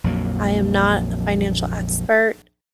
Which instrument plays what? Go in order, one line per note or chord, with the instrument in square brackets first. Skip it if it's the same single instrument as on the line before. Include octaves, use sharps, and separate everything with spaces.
[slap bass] A#1 F2 F#3 A#3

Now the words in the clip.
i am not a financial expert